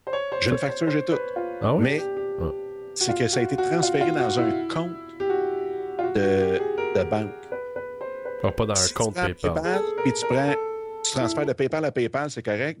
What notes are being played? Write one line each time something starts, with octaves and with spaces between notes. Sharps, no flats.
C5
C#5
C5
C#5
C5
C5
B4
F4
D4
G4
G4
G4
F#4
F4
F#4
F#4
F4
F4
F#4
E4
G4
F#4
F4
F#4
F#4
G4
G#4
A#4
B4
B4
C5
B4
G#4
A4
A#4
A#4
A4
E4